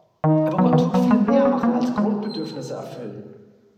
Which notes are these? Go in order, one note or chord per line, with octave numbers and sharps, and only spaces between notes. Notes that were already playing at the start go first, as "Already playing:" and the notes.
D#3 D#4
F#3 B3
F3
D#3
F3
F#3 B3
G#3
A#3 C#4
B3
A#3 B3
G#3